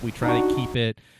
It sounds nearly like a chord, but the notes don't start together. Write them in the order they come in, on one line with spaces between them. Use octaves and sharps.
D#4 D4 F#4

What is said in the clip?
We try to keep it